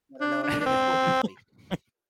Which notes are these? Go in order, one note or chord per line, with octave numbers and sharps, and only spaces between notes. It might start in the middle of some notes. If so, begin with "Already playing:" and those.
D4
D4
D4
C4